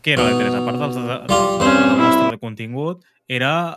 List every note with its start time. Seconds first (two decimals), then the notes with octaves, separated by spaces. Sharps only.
0.17 B2 D#4
1.29 G3 F4 G4
1.60 G2 C4 C#4 C5
1.97 E4 E5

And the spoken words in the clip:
Què era l'E3? A part dels de, de, de la mostra de contingut, era